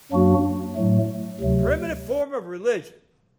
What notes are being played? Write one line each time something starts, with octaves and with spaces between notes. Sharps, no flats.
F#2 F#3 A#3 D4 F#4
A2 F#3 A3
D2 C3 F#3 A3